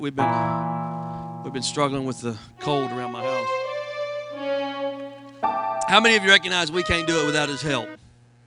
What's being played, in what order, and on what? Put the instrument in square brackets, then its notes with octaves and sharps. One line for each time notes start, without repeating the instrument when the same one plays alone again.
[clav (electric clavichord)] A#2 E3 E4
[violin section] F#4
C5
D5
C#4
[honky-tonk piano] E5 G5 A5 D6
[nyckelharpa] D#5
B4
D#4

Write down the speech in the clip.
We've been we've been struggling with the cold around my house. How many of you recognize we can't do it without his help?